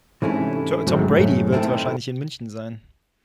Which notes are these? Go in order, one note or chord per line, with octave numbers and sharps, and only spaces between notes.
G#2 C3 E3 A3 C#4 E4
F#2 A2 D#3 F#3 C4
G#2
A2
A2
C3 D#3 A3 C4 E4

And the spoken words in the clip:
Tom Brady wird wahrscheinlich in München sein,